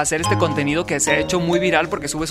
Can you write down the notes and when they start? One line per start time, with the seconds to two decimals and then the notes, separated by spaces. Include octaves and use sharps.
0.24 G#2 G#5 C6
1.07 D#2 C#5 A#5
1.53 D5